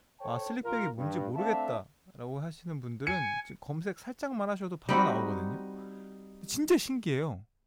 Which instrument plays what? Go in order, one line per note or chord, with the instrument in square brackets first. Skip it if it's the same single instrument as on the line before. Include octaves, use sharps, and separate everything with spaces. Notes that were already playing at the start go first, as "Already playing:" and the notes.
[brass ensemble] A4 C5 C#5 G5 A5
B1 F4 A#4
G2
A3 C4 D4 E5 F5 A5
[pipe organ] G#5 [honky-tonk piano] C#7
[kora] G3 C4 F#4 [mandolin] D#4 B5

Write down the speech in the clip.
아, 슬릭백이 뭔지 모르겠다라고 하시는 분들은 지금 검색 살짝만 하셔도 바로 나오거든요. 진짜 신기해요.